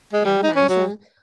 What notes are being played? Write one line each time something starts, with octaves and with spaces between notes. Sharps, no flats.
G#3
G3
D#4
C#4
F#3